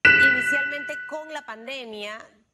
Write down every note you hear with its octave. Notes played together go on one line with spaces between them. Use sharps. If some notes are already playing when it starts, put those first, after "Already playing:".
F#6 B6 E7